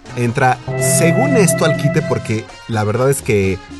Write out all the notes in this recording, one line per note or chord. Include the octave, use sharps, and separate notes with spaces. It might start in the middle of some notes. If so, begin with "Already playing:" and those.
C3 F3 E5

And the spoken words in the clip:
entra, según esto, al quite porque la verdad es que